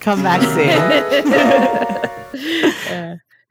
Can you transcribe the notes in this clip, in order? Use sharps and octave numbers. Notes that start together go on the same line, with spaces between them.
C#3
C3 D#3 F#3 A#3
G#4 A4 B4 D#5 E5
D4 D#4 E5 F5 A#5
F#4 A#4 C#5 D5 F5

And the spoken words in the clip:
Come back soon. Uh,